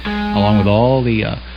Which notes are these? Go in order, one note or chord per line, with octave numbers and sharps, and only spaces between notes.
G#3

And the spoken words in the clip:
along with all the uh,